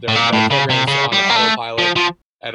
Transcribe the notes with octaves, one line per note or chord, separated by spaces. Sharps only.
A2
A#2
A2
C#3
C3
C#3
G3
A#3
A3
F3
F3